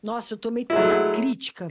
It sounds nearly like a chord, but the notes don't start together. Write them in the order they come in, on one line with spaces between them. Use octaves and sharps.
E4 G#3 F#3 A3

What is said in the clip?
Nossa, eu tomei tanta crítica.